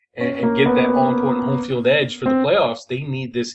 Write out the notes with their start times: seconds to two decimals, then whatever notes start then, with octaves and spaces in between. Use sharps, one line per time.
0.20 C#4
0.43 A#3
0.66 B3
0.88 B3
2.26 C4